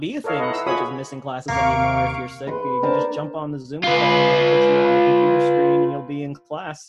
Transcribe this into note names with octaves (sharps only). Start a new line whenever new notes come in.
A4 A#4 C#5 D#5 F5
D#4 A4 B4 D#5 F#5
E4 E6
F4 F#4 G#4 C#5 B5 D#6
D#2 C3 A#3 F5 C#6 D7
B4 C6
D4 A#4 C5 A5
F4 B4